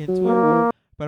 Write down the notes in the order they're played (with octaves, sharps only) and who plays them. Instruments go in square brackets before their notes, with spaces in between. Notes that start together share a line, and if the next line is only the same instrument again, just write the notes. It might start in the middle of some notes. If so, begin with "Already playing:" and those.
[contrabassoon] F#3
[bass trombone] A#3
[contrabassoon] D#3
E3